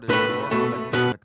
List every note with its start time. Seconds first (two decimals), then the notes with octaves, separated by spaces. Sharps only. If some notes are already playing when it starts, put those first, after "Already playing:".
0.09 A2 A3 B4
0.51 B2 A3
0.93 B2 B3 B4